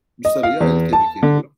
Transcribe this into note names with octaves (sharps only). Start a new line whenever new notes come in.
D#5
F5
E2
A5
D3